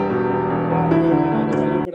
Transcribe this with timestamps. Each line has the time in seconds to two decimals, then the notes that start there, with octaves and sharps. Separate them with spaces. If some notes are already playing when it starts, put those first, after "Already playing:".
Already playing: E1 E2 G3 G4
0.10 B2
0.30 E1
0.50 E1
0.70 E2
0.91 D2 E4
1.11 D3
1.32 A3
1.52 D2